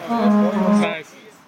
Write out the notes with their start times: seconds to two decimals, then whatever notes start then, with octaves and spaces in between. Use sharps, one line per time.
0.09 A#3
0.21 G#3
0.51 G#3
0.57 F#3
0.65 G#3